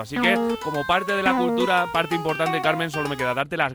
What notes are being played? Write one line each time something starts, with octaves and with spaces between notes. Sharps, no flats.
B3
A#3 A4
G#4
A4
B4
C5
C#5
C#5
C4 B4
B3
A#3
B3 B4
A#4
A4
G#4
G4
F#4
F4
G4
G#4
B4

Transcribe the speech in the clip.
Así que, como parte de la cultura, parte importante, Carmen, solo me queda darte las